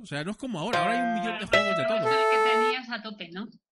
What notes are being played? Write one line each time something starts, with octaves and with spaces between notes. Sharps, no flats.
F3
E5
A4